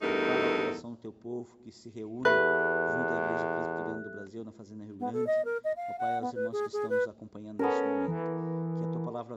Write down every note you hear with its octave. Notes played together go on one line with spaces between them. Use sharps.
E2 G2 A3 D#4 A4 A#4
E2 G4 A4 B4 E5 F#6
B3
A4
D#5
A#4
D#5
F5
F#5
B3
B4
G#4
G#4
B4
B3 C#4 A4 A#4
E3